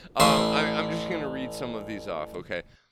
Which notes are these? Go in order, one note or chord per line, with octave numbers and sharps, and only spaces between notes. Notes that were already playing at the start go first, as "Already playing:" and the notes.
A1 E5 C6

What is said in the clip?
Um, I, I'm just gonna read some of these off. Okay,